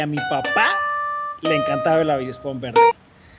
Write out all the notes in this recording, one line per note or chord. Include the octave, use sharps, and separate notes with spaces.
F#5
D5
D#5
A#4